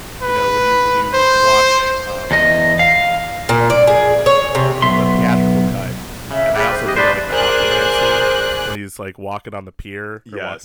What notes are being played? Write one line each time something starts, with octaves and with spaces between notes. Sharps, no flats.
B4
C5
E2 D#5
F5
A#2
D5
G#4
C#5
C3
B1 B3 E5 C6
C#3 E5
G3 G#4 B4
C5
B1 G4 D#5
D4 B4 C5 D5
G#4 A#4 C5 D5 F#6